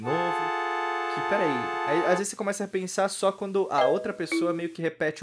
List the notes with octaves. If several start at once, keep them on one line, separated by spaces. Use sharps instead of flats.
F4 G#4 A4 F#5 A5
B4 D#5
E4